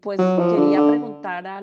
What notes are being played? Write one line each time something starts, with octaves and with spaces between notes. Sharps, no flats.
F#3
F3
D3
D3